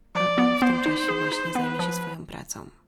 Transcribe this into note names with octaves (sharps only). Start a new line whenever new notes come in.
F3 D5
B3
B3 C5
D#4
G#4
D#4
B3 B4
F3